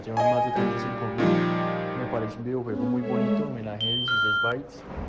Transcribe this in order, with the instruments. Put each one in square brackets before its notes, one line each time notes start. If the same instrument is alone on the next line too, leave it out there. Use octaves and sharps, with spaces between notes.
[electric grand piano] D#5 G#5
A#2 G3
A#2 D#3 F3 G3
[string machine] B3 C#4
G#3 A3 C#5 E5
[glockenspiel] G7
F6